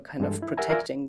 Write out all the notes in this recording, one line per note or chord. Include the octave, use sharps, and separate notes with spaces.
G2 E3 G#3 A4
E4
G4 A#4 E5 F#5 G#5 A#5
F4 A#4 D5 E5 G#5 A#5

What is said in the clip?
kind of protecting